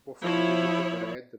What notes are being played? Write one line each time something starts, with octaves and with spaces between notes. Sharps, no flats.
F3 E4 C#5